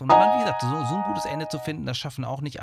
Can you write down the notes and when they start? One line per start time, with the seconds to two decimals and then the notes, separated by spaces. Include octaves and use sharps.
0.09 D#5 F#5 G#5 A#5 D#6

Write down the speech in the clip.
Und man, wie gesagt, so, so ein gutes Ende zu finden, das schaffen auch nicht